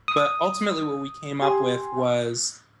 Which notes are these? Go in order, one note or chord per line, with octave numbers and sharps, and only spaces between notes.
D#6
G4 G#5 C6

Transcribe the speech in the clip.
But ultimately, what we came up with was